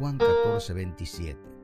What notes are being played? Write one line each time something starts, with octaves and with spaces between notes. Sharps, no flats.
A#3